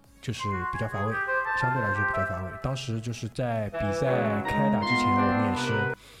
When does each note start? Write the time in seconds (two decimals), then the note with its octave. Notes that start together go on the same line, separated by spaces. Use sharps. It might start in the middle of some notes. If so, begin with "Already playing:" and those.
0.40 C6
0.53 F#4
0.74 G#5
0.93 G#4
1.11 G4
1.28 C5
1.46 A5
1.62 F4
1.75 C5
1.95 G4
2.14 E5
3.72 E3
4.05 C#3 F#3 G#3
4.44 D#3 G#3 A#5
4.82 B3 F4 C6
5.16 C4 D4
5.56 C3 B3 A#4 B4